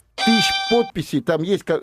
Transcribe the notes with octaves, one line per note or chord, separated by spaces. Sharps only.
G5 D6